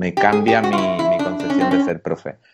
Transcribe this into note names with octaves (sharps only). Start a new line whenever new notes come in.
G4
G#4
G4
F#4
F4
E4
E4
D4
D4
C#4
C4
C#4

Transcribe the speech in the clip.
cambia mi, concepción de ser profe.